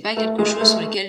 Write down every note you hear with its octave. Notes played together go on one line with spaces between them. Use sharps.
A3
G#3
A3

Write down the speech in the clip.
pas quelque chose sur lequel